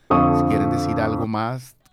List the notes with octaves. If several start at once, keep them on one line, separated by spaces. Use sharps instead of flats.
F2 D3 F3 C#6 D#6